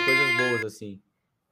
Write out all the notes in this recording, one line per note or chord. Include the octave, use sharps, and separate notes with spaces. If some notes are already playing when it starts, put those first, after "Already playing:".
Already playing: F4
C7
G#6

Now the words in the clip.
Coisas boas, assim.